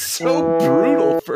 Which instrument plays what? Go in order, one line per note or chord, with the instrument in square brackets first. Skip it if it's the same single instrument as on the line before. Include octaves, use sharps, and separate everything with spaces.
[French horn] E3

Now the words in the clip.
so brutal for